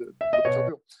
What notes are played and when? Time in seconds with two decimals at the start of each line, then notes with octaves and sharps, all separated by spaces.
0.21 E5
0.33 D#5
0.45 B2 C#5